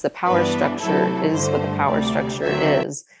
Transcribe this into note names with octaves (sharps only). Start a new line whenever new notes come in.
G2 E3 B3 D4 B4
C3 F#3 A3 E4 A4
G2 D3 A3 C5
D2 C3 G3 D5
D2 D3 F#3 C4 E5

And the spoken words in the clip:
the power structure is what the power structure is.